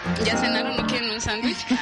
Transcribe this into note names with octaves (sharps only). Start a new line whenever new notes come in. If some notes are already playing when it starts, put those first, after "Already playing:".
F2 F3
G#3 A#3 C4 D#4 G4
D3 D#3 A3